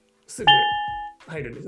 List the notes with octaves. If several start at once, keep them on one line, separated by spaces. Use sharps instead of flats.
G#5 A6 F7 G7